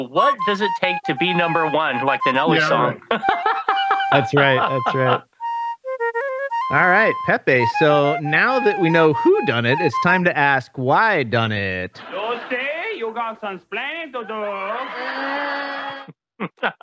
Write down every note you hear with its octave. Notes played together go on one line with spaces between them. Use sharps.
C#6
C6
A#5
G#5
G5
G5
G#5
G#5
G#5
C6
A#5
G5
D#5
C#5
G5
F5
G5
G5
A#5
C6
A#5
C5
A#4
A#4
C#5
C5
C#5
A#5
C6
A#5
G#5
G5
F5
G5
G#5
G5
G#5
A#5
A#5
G#5
A#5
G#5
C6
A#5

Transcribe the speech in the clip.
What does it take to be number one, like the Nelly Yeah, song? That's right. That's right. All right, Pepe. So now that we know who done it, it's time to ask why done it. Yo say you got some explaining to do.